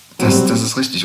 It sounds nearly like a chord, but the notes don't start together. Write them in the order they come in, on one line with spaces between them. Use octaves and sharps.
F#3 C4 F#4 G3